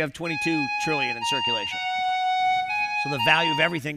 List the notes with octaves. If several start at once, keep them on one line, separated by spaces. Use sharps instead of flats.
G#5
A#5
F#5
G#5
A#5